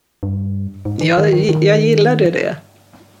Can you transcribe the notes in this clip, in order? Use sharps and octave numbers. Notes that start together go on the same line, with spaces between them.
G2
G#2
E3
D#3
D#3
D#3